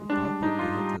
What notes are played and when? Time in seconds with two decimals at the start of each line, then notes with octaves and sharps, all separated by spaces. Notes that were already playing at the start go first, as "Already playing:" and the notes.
Already playing: G#3
0.09 G3 D4
0.25 D4
0.42 G#2 D#4
0.59 F4
0.76 G3